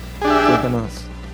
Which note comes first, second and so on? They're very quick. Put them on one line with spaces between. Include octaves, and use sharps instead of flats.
G#4 D4 G4 E5